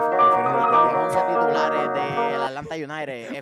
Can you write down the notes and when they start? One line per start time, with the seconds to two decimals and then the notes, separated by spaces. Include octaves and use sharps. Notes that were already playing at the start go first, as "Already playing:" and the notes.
Already playing: A#3 D#4
0.12 F#3
0.19 D6
0.33 F#3
0.46 D#6
0.53 A#3
0.63 D#6
0.73 D#4 D6
0.93 F#3
1.14 F#3
1.35 A#3
1.55 D#4 D#6
1.76 F#3
1.96 F#3
2.17 A#3